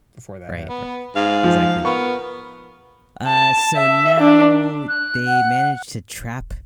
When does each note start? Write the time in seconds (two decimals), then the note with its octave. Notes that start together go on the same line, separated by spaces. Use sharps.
0.69 B3
1.16 G#2 F5
1.44 F3
1.85 B3 A#4 C#6
3.27 A5
3.76 E5
4.20 D4
4.88 F#6
5.28 F#5